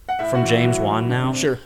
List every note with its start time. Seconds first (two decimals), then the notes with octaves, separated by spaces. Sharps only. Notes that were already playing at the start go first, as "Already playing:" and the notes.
0.09 F#5
0.19 A2 E4 E5
0.34 F#4 F#5
0.42 E3
0.49 E4 E5
0.64 A2 F#3 F#4
0.87 E3
1.09 A2 D3 D4
1.24 C3 C4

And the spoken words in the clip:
from James Wan now. Sure.